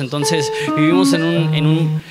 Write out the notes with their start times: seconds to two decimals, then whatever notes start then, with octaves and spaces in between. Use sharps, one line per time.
0.22 A4
0.68 D#4
0.91 C#4
1.13 D5
1.37 D#3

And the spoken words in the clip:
Entonces vivimos en, un, en, un,